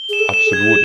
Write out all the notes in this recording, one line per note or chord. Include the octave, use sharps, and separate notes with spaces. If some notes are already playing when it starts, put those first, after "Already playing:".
Already playing: G7
G#4 E7
A4
E7
G#4
G#6